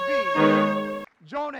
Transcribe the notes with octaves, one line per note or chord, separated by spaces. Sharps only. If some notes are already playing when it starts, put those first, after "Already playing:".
Already playing: C#5
D#3 G#3 B3 D#4